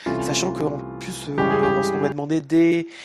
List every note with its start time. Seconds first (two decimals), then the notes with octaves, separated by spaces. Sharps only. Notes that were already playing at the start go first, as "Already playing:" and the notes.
0.06 C2 C3 E3 A3 C#4 F4
1.38 G2 E3 G#3 C#4 G4
1.51 G#4
1.63 G4